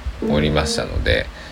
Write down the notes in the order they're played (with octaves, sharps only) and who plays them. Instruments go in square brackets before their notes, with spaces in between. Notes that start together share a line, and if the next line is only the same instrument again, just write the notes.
[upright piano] A3 [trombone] A#3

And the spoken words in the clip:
おりましたので、